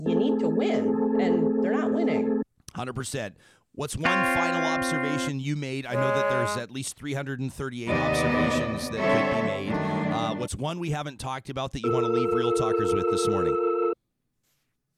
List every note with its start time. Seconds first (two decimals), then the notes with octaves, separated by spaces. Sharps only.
0.06 A3 C4 G#4 A4
4.05 C4 F4 C#5
5.92 G#3 C#5
7.87 D#2 C3 B3 C4 D5 D#5
8.98 D3 G3 C4 A4 C#5 E5
9.66 F#2 D#3 G3 A3 D4
11.84 F4 A4 A#4 E6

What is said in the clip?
You need to win, and they're not winning. 100%. What's one final observation you made? I know that there's at least 338 observations that could be made. Uh, what's one we haven't talked about that you want to leave real talkers with this morning?